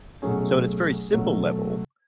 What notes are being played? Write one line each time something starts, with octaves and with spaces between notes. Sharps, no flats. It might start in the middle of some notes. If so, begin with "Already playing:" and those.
B2 F#3 A3 C#4 G#4
B2 F#3 A3 C#4
A4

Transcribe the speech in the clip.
So, at its very simple level,